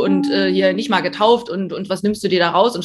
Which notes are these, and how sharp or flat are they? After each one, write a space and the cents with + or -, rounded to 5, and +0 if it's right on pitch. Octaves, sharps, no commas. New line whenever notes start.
D4 -45